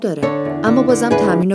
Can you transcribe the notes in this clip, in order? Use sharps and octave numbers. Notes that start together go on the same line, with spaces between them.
D3 A4 C#5
E2
D3
D3
E2 G#4 B4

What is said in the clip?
داره. اما بازم تمرین